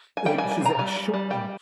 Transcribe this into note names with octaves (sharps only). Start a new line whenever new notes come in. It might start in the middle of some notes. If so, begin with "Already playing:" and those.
G#5
G3 G5
G#5
G3
G#5
C4 A#5
G3 G#5
G3
G3
G3 G5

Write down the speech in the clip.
אה, שזה השוטים.